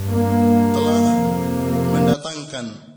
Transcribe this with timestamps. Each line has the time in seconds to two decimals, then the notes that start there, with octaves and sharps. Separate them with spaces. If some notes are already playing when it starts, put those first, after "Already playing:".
Already playing: G2
0.09 A#3
1.14 F2 C3
1.67 A#3